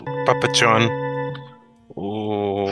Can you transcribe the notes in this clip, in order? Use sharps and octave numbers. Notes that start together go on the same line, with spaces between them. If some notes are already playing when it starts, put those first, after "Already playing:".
C#3 B4 A5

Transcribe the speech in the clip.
Papa John. O...